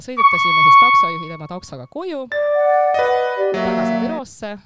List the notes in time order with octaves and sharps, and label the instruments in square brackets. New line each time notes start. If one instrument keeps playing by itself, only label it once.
[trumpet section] C#6
[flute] D5 [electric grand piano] A6
[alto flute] F#5
[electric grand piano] B4 D#5
[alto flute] G4 [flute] D5
[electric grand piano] F#3 [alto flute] A#3 [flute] E5